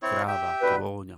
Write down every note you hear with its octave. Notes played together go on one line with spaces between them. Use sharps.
C4 E4 C#5
G4 E5 G5
B2 D3 B4